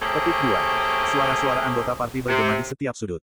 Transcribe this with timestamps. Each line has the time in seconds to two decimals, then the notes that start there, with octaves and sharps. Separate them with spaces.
0.01 A3 A#3 C4 C#4 G4 G#4
2.29 C3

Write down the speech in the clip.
Petik 2. Suara-suara anggota parti bergema di setiap sudut.